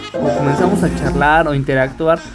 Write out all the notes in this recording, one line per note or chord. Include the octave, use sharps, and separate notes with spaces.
E2 E3 C5 E5
D5 F5
A4 C5
F4 A4
E2 C3 F3 E4 G4
F3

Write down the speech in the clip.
o comenzamos a charlar o interactuar,